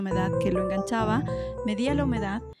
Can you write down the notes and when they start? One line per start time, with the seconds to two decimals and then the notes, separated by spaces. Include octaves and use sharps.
0.11 B1 A2 E3 B4
0.33 C5
0.55 D5
0.77 G4
0.99 B1 A2 E3 F#4
1.28 C5
1.58 B4
1.87 D2 C3 E3 A4
2.17 A4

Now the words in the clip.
humedad que lo enganchaba, medía la humedad